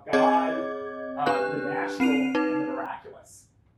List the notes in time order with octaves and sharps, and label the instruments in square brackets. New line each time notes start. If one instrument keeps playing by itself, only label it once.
[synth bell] C4 G#4 C#5 D#5 D6 G#6
D4 G4 B4 F#6
C4 C7 D#7 F7
D#4 B4